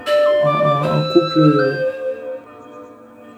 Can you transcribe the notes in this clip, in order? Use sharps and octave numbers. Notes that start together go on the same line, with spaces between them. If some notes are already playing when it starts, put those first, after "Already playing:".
D5 E6
C6
D6
D6
C5 E6
E6
G6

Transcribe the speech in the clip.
un, couple,